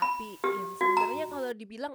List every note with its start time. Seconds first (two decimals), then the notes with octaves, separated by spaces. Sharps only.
0.02 B5
0.44 G4
0.81 F#4
0.97 A#5